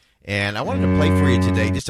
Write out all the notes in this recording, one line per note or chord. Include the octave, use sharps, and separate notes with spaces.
F#2